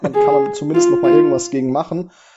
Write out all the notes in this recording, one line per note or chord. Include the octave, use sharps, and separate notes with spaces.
G#4
F4
F4